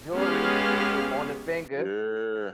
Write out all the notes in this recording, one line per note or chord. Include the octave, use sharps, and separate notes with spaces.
G#3 B3 C#4 G4 G#4 F5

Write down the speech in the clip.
jewelry on the finger.